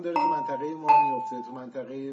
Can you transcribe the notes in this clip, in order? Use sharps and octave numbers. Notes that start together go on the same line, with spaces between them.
A#5
A5